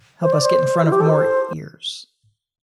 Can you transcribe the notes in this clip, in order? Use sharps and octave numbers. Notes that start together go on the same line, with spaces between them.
C5
D5
C5
E4
G4
A4
C5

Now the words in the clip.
help us get in front of more ears.